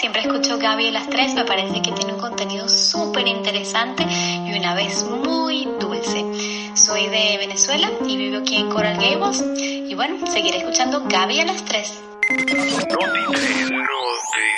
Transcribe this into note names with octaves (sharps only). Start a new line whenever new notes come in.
C#4
C#4
C4
A#3
G3
F3
G3
G3
G#3
G3
F3
G3
G#3
A#3
C4
A#3
G#3
A#3
G#3
G3
G#3
A#3
C4
G#3
F3
G3
A#3
C4
C#4
F4
E4
F4
E4
E4
C4
G#3
C4
C#4
E4
F4
E4
C#4
C4
C4